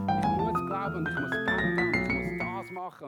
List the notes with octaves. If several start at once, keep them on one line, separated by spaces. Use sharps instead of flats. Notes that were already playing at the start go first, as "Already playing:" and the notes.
Already playing: G2
A1 G5
E2 G#5
F3 A5
C3 D#6
A3 E6
E2 F6
F3 G6
C3 F#6
A3 G#6
B1 A6
A#6
F3
A#2 B6
B1 C7
B1 C#7
F3
A#2 C#7